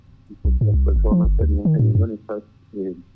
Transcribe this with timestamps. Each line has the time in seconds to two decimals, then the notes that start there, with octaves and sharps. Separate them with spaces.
0.45 B1
0.61 G#2
0.74 C2
0.96 G1
1.11 F3
1.25 G1
1.41 D2
1.65 D#3
1.79 A2
1.95 F#2